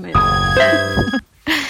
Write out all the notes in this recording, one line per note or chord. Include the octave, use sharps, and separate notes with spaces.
F#1 D#2 A2 D#6 G#6
G2 C5 E5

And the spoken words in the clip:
medio